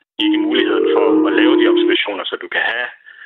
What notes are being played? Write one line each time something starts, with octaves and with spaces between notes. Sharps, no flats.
D#4
F4
G4
A4
A#4
A4
D#4
F4
F4
D#4
F4
F4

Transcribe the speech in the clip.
ikke muligheden for at lave de observationer, så du kan have